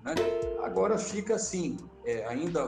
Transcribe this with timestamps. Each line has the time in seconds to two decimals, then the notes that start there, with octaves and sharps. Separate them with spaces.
0.16 E4 F4 A4 A#4 E5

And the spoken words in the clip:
né? Agora fica assim, é, ainda